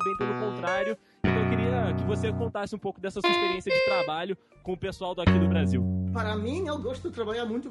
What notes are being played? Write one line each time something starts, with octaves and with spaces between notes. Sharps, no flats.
D#6
B2
C#5
F#2 B2
F4
C5
F#2 F#3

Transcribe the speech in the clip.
bem pelo contrário. Então eu queria que você contasse um pouco dessa sua experiência de trabalho com o pessoal daqui do Brasil. Para mim, eu gosto de trabalhar muito